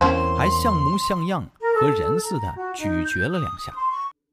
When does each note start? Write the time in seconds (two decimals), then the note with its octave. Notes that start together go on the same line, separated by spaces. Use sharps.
0.01 E2 A#3 C4 C#4 E4 C6
1.60 A#4
1.74 A4
2.23 A#5
2.56 F#4
2.77 D#4
3.03 G6
3.30 D#6
3.74 C6
3.90 C#6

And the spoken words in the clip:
还像模像样和人似的咀嚼了两下，